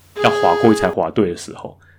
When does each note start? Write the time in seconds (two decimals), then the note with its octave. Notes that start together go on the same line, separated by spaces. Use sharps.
0.17 G#4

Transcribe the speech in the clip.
要划过去才划对的时候。